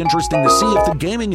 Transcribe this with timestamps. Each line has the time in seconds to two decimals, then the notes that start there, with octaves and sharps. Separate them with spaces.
0.05 G#5
0.33 C5 E5 A5
0.45 C#4 F4 A#4 D#6
0.62 A4 C5 B5
0.76 D#5 G#5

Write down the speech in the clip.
interesting to see if the gaming